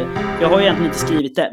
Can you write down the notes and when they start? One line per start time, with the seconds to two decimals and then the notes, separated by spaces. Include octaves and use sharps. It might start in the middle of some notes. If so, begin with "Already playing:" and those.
Already playing: C3 F3
0.16 C#2
0.44 F3
0.71 C#2
1.00 C3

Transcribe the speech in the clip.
För jag har ju egentligen inte skrivit det.